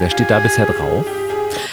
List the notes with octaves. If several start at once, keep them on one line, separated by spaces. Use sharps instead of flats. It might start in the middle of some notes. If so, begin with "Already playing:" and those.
Already playing: G4 G#5
F4
G4
G#4
G#4
G4
G#4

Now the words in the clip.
Wer steht da bisher drauf?